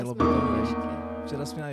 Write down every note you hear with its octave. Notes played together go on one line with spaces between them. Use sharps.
E2 A3 A#3 D#4 C#6 D6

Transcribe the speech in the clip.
mělo by tam být. Ješky. Včera jsme měli